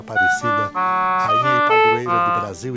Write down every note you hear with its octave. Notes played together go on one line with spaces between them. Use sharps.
F#5
D4
F#3
D#5
D4
A4
F3